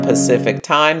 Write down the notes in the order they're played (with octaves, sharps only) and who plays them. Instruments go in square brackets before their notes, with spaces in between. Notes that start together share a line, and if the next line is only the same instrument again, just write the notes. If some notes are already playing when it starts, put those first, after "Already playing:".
Already playing: [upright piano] C#3 F#3 C#4 D#5